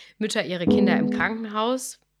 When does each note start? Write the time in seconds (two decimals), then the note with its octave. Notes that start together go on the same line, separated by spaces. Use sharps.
0.67 G#3 B3